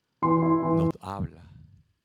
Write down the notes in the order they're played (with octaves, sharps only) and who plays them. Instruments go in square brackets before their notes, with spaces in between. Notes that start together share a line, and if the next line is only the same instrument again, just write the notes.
[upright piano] E3 C6
E4
E3